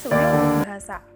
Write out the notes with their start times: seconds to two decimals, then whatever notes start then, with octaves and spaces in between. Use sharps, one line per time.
0.11 D#2 D5
0.33 D3